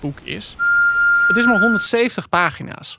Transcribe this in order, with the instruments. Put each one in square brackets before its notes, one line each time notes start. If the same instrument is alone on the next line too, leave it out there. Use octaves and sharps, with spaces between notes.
[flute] F6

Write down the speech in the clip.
boek is. het is maar 170 pagina's.